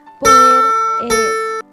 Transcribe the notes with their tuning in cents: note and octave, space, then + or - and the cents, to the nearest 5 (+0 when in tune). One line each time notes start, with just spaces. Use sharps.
A4 +30
A4 +15